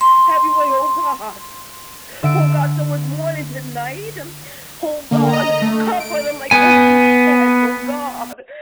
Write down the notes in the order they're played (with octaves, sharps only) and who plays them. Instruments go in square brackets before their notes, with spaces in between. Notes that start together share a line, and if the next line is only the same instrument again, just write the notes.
[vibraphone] C6
[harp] D3 E5 D7
[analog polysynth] D3 A#3
D#5 A#5
A3
D7
[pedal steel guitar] B3 G#5